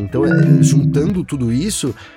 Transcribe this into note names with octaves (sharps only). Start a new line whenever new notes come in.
E4
F3
D3
D#3
C4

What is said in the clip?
Então, é, juntando tudo isso,